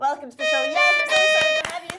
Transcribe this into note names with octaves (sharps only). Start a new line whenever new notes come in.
D#5
D5
D#5